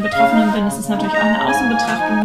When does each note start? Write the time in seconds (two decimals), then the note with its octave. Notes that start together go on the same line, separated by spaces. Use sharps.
0.01 D#5
0.13 C#3 F5
0.30 D#4
0.47 G#3
0.63 C#3
0.80 C#3
0.98 D#4
1.14 G#3 A#5
1.31 C#3
1.48 G#2 G#5
1.65 A#3
1.82 F3
1.99 D#4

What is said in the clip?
Betroffenen bin, ist es natürlich auch eine Außenbetrachtung,